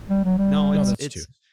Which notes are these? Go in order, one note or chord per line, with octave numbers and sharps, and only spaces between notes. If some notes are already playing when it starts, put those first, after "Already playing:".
G3
F#3
G3